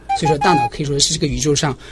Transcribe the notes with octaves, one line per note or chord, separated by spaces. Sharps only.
G5
G#5
G#5